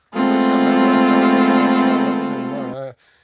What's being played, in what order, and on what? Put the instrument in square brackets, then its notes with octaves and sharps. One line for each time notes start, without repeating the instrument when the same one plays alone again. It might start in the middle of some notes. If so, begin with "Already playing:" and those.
[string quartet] G#3 A3 B3 C4 F4 A4